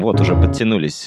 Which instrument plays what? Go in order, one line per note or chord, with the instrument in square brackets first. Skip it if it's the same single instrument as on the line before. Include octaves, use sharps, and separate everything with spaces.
[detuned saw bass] G#2 [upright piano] C#3
[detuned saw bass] F#2
E2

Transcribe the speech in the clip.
Вот, уже подтянулись.